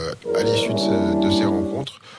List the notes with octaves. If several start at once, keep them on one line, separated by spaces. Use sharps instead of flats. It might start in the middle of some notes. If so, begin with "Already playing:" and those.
F#1 E2 A#4
G3 A#3 C#4 D4 E4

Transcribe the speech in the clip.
à l'issue de, ces rencontres,